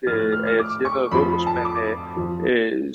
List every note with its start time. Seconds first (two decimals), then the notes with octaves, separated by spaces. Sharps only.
0.07 F3 F6
0.11 A2
0.19 F#6
0.32 F6
0.46 F6
0.59 D6
0.85 C#6
1.11 F2 F3 B5
1.29 B5
1.46 A5
1.65 D6
2.16 F2 F3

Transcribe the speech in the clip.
øh, at jeg siger noget vås, men øh, øh,